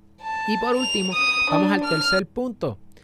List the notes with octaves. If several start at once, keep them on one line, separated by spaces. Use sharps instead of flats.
A5
F7
D#6
D4
F6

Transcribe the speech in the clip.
Y por último, vamos al tercer punto.